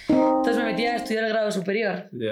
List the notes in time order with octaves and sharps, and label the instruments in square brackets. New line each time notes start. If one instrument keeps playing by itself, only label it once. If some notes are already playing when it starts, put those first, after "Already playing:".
[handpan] C4 D#4